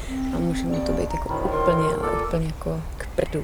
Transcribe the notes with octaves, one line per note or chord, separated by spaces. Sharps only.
C4
D#2 D5
A#5
D2 A2 D#3 B5
A#4 C6
A#2 A4 D6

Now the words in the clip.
a může mu to být jako úplně, ale úplně jako k prdu.